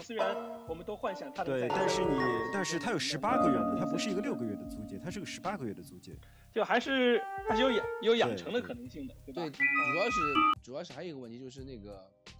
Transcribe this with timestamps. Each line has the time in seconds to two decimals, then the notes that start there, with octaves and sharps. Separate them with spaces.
0.19 A#3 E5 B5
1.07 D4
1.70 G#2 D3 E3 F#3 D4 E4 G4 A#5
2.18 C#6 A#6
3.31 A#3 C#4 D4 D#5 F5 D#6
7.15 G4
7.46 A4
7.66 A#4
9.60 C#4 B6 D7 D#7
9.75 D#6
10.21 E6
10.35 D#4 D6 D#6 F#7